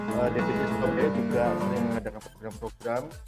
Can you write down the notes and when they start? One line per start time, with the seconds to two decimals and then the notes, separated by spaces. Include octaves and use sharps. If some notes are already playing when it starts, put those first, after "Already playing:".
Already playing: B1 G#3
0.08 A2
0.23 E3
0.39 B1
0.54 G#3
0.69 A2
0.84 E3
1.00 G2
1.15 A#3
1.30 D3
1.46 F3
1.60 G2
1.76 A#3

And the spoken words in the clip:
uh, DPC Surabaya juga sering mengadakan program-program